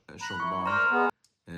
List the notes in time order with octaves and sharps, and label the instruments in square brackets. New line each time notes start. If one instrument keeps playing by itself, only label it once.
[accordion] A#5 B5 F#6
[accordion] E4 [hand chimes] C#6
[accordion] A#4 C5 D5 [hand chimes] A#5 C6 F6
[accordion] G#3 B3